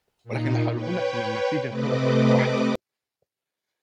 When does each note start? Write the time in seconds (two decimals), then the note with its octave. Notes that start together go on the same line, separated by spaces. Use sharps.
0.24 A#2 D#4
0.73 B4 C#5 G5
1.68 C3 A3 C4 B4 D#5 D6